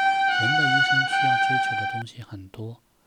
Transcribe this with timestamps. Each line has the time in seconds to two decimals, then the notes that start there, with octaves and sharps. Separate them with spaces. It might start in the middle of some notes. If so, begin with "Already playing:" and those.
Already playing: G5
0.31 F#5
1.10 G5